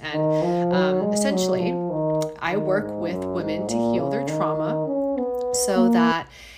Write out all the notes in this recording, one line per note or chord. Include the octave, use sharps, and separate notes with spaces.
D#3
F3
F#3
G#3
F#3
F3
D#3
D#3
G#2
F#2
G#2
A#2
C#3
D#3
C#4
B3
A#3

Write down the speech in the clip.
And um, essentially, I work with women to heal their trauma so that